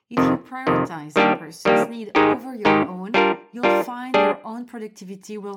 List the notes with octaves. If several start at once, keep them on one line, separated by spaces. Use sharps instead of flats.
F2 C3 D#3
F2 C3 D#3
D#3 G3 A#3 D4 G4
D#3 G3 A#3 D4 G4
G#2 D#3 G#3 D#4 G4
G#2 D#3 G#3 D#4 G4
G3 D4 F4 A#4
G3 D4 F4 A#4
G3 D4 G#4